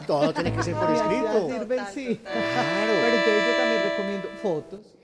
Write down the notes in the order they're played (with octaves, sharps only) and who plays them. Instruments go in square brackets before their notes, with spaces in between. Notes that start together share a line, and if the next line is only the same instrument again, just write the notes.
[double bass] A1
D#4
[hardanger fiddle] E4 D5